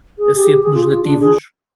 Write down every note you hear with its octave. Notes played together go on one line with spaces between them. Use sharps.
G#4
G4
G#4
F4
F4
D4
G#4